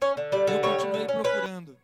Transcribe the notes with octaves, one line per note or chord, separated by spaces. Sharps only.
C#4 C#5
D3
G3 D5
D3
G3 C#5
D3
D3
C#4
C#4 B4